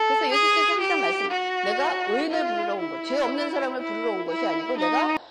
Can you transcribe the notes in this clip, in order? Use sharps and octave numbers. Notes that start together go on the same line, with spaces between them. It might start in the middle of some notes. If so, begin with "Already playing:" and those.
Already playing: A4
G#4
G4
F#4
F4
E4
E4
E4
D#4